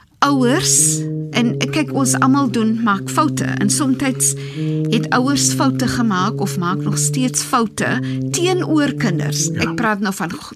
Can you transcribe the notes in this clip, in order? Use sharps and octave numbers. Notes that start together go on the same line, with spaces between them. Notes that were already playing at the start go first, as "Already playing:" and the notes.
C#3
D#3
C#3
C3
B2
C3
C#3
D#3
C3
C#3
D3
C3
C#3
D3
E3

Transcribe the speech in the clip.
ouers en kyk ons almal doen maak foute en soms het ouers foute gemaak of maak nog steeds foute teenoor kinders. Ja. Ek praat nou van